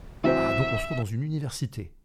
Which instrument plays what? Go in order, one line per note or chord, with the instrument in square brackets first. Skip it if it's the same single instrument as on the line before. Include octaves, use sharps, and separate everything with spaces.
[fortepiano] E3 F#3 C4 [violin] E5